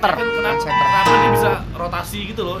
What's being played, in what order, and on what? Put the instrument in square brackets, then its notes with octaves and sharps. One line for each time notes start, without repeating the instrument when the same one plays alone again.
[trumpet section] A#4
G5 A5 B5
[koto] A#2 G#3 D#4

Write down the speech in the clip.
maksudnya kan kenapa, Trendsetter. kenapa dia bisa rotasi gitu loh?